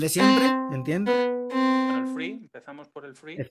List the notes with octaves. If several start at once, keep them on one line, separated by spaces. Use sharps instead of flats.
C4
B3
C4